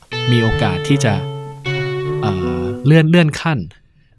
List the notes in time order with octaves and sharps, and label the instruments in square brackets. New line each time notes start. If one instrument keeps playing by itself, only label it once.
[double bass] B2 [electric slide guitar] A4
[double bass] D3
C#3
[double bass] C#3 [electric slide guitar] F#4
[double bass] D3
B3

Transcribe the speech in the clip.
มีโอกาสที่จะเอ่อเลื่อนเลื่อนขั้น